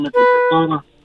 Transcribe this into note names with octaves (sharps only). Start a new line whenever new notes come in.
B4